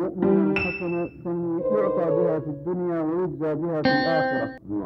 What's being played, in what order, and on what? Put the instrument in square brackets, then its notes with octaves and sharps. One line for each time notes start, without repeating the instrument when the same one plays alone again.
[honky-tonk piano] G3
E7
[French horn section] D3 D#3 B4 C5
A4 B4 C#5
[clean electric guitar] C4